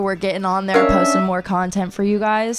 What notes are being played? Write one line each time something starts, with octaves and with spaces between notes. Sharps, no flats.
D#3 C#4 D4 A#4 C#5 E5 F5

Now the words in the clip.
We're getting on there, posting more content for you guys.